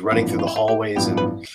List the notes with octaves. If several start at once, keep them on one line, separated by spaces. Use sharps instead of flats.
A1 G2 F3 B3 F4
F4
E4
F4
G4
A1 G2 F3 B3 G4
B4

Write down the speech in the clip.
running through the hallways and